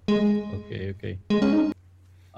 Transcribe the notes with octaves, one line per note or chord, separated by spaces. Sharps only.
G#3
G#3
C#4
D#4